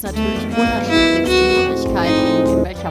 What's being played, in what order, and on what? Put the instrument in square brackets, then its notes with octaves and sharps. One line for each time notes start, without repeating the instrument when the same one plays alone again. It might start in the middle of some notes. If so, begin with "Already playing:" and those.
[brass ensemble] G#1 F#2 D#3 G#3 B3 [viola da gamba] A3
[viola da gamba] A#3
E4
F#4
[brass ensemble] A2 F3 G#3 C4
[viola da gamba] D#4